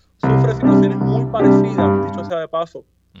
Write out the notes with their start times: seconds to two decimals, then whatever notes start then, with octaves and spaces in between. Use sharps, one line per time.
0.23 C2
0.63 C3 G3 D4 G4
1.01 C2
1.40 C3 G3 D4 G4
1.78 G2